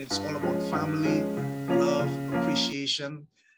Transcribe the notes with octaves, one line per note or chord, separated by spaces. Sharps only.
G2
F3 G#3 C#4
G2
F3 G#3 C#4
C#3
F3 A#3 C#4 F4
C#3
F3 A#3 C#4 F4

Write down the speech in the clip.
It's all about family, love, appreciation,